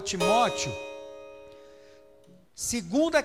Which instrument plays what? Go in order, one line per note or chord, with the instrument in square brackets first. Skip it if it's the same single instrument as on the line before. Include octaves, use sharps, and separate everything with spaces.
[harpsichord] D#4 G#4 C#5 G#5